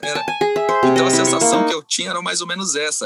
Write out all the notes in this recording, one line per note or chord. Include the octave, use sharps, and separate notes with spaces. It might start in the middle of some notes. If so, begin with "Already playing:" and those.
G#5
A5
G#5
G#4
E5
C5
C3
D#5
E4
C#6
A#3
D#4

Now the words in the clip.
era... Então, a sensação que eu tinha era mais ou menos essa.